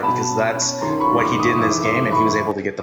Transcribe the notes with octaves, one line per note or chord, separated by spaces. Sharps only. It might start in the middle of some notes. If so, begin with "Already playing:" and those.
B2 A5 B5
C#4
C#4
D#3 A#5 C6
B5 C#6
G3
C6 D6
D#3
C#6 D#6
E3 D6 E6
A3 C6 D6
E3 B5 C#6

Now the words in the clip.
because that's what he did in this game and he was able to get the